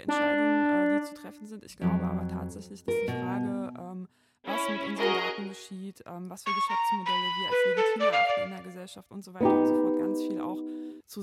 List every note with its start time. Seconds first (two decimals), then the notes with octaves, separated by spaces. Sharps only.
0.08 D4
1.81 F2 F#3
2.88 A#4
3.08 B2
4.45 C#4 E4 C#5
4.98 F#4 G#4 A#4 D#5
6.46 C#6
6.69 A#5
7.06 B5
7.51 B4
7.77 A4
8.00 D5
8.13 F5
8.28 D5
9.40 B3 D#4 G4